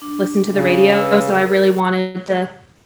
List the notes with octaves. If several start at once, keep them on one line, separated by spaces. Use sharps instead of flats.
D4
C#3
B4 E6
A#4